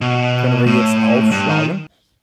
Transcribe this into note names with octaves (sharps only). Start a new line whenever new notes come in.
B2
A2
G2
D#3